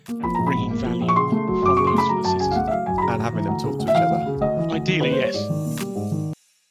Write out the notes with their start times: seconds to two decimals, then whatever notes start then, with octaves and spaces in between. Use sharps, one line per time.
0.08 A#3
0.23 F3 B5
0.35 A#1 A#5
0.47 B5
0.54 G#2
0.70 A#3
0.85 F3
1.01 A#1
1.08 C#6
1.16 C#3 C6
1.32 A3
1.47 F#3
1.62 F#2 D6
1.77 C#3 C#6
1.87 C6
1.93 A3 B5
2.09 F#3 A#5
2.24 F#2 A5
2.40 C#3 G#5
2.51 F5
2.55 A3 F#5
2.67 E5
2.71 F#3 F5
2.86 F#2 G#5
2.98 B5
3.02 C#3 A#5
3.17 D2
3.33 E3
3.48 D2
3.64 C#3
3.79 D2
3.88 E5
3.95 E3 F5
4.10 D2
4.26 C#3
4.41 D2 D#5
4.57 E3
4.72 D2
4.88 D#3
5.01 A#3 B4
5.12 C5
5.18 G3 C#5
5.34 G#2 D5
5.49 D#3
5.65 A#3
5.80 G3
5.95 G#2
6.11 D#3